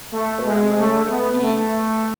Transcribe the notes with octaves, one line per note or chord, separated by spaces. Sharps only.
A3
G#3
A3
B3
A3